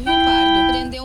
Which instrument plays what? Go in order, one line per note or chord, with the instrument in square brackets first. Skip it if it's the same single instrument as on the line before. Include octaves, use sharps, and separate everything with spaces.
[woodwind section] E4 [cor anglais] G5